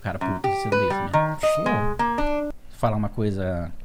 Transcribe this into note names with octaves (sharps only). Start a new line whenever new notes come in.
F#2
G4
B4
G3
D#3
D#5
G#3
A#3
D4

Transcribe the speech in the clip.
cara puto, você não tem esse medo. Não. Se eu falar uma coisa...